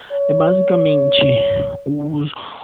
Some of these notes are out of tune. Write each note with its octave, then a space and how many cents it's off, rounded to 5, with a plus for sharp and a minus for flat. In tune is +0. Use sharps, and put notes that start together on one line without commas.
C#5 +20